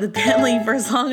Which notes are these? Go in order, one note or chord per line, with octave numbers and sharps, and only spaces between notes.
A4
E5
G#4